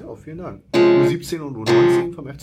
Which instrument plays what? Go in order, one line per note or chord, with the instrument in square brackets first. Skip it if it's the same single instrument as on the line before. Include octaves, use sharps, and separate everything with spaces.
[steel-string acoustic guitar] C3 F3 G#3 C#4
C3 F3 G#3 C#4